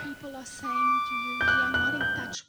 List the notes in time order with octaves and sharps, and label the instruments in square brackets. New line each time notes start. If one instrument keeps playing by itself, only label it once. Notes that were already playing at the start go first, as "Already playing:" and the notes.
Already playing: [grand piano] F#6
[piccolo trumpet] D6
[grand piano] G6
F#6
F#6
G6